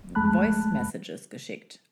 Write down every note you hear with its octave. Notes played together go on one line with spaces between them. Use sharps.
F2 G#3 A3 A5 B5 F#6